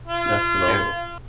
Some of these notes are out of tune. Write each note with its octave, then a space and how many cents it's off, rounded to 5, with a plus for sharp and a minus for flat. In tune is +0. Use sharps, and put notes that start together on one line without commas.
F4 -30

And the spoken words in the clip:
That's phenomenal.